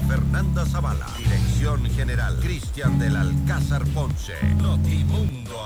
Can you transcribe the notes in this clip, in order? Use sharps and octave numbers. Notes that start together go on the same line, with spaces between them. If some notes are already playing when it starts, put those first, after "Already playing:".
Already playing: C#2 C#3 F3 G#3
B1 A2 F#3
D2 C#3 F#3 C#4
F1 F2 D3 G#3